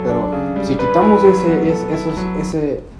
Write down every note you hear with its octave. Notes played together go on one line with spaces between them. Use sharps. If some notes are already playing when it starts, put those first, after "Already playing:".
Already playing: F#3 A4
D4
C#3
G3
B4
E4
F#3
B3
A4
E4
F#3